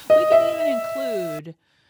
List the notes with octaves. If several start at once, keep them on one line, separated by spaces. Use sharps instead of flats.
D#5
E5